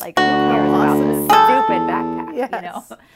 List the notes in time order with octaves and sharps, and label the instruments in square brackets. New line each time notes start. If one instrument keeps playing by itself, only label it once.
[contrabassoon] D2 [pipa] F#4
[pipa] G#4 A4
[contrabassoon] E2